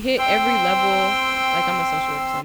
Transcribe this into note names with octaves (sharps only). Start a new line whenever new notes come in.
C4 G5 C6 E6